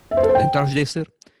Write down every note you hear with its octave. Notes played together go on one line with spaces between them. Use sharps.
E5
C5
A4
C5
G5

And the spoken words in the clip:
لأن تعرف إيش يصير؟